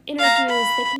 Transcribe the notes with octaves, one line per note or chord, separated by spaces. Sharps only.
F5 A#5
B5